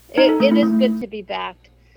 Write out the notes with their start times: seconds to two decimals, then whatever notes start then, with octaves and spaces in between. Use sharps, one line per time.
0.18 D#4
0.29 A4
0.40 A3
0.51 E4
0.63 A3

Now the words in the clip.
It, it is good to be back.